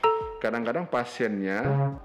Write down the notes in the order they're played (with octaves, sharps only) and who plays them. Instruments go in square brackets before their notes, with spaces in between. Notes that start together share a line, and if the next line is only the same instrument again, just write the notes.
[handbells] A4 A#5 E6
[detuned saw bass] C#3